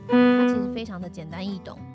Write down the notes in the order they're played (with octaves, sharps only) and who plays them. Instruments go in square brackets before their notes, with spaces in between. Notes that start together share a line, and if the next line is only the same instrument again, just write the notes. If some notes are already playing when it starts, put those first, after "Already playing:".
[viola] B3